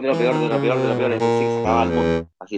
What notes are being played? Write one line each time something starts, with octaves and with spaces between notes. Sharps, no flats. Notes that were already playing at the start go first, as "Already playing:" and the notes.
E3
D#3
C#3
C3
B2
A#2
A2
A#2
F2
E2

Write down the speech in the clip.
de lo peor de lo peor de lo peor, pensé que se acababa el mundo, así